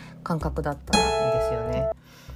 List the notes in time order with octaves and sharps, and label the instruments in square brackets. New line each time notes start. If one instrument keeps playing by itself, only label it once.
[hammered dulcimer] A4 E5 F#5 [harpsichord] G#5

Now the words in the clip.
感覚だったんですよね。